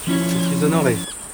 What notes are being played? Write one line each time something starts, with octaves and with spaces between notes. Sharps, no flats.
F3 C#4 E4 C#5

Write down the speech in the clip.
je suis honoré.